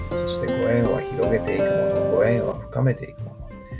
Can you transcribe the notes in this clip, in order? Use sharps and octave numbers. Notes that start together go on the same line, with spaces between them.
F3
C4
G4
F2
G3
F2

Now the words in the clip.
そしてご縁は広げていくもの、ご縁は深めていくもの。